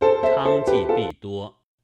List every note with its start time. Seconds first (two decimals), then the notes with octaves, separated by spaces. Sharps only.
0.01 A4 C5
0.23 C5 E5
0.45 A4 C5
0.67 G4 B4
0.89 F4 A4